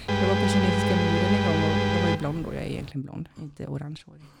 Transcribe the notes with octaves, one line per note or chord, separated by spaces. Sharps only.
G2 G#3 B4 G5